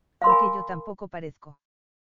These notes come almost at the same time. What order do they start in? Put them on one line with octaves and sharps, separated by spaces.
F5 C6 A#4 B5 G#5